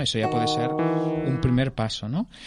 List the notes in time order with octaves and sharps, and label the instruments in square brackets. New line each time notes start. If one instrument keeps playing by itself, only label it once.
[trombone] D#3 [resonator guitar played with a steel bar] F#4
[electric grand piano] E3